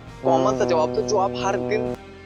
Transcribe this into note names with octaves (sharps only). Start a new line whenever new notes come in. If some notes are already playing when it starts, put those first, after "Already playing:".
C3
B2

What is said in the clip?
कॉमन सा जवाब था, जो आप हर दिन